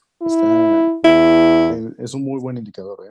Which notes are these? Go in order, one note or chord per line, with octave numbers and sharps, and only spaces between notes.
E4
E2 E4